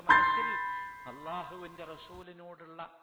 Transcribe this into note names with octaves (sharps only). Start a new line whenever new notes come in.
B5 C6 G6 A6 C7